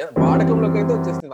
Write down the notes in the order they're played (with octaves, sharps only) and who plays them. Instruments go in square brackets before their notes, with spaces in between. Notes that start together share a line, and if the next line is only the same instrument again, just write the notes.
[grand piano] F#2 E3 G3 C4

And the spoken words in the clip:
వాడకంలోకి అయితే వచ్చేసింది.